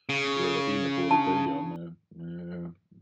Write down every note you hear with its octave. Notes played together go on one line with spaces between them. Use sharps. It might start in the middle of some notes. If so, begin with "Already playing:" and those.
C#3
D4 A5